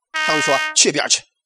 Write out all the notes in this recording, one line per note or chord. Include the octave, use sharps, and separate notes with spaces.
D#4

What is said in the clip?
他会说去边去。